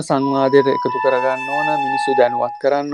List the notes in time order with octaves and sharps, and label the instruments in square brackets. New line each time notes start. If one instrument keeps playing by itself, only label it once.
[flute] B5
[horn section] A5
[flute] G#5